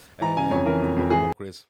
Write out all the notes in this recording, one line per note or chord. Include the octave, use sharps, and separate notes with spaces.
E3 A#5
C#3 G#5
F2 C#5
E3 A#4
F2
F2
E3 G#4